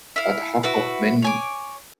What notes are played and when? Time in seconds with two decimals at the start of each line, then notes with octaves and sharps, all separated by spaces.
0.16 E4 F5
0.63 E4 F#4 B4
1.22 C#5 G#5 D6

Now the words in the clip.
أتحقق من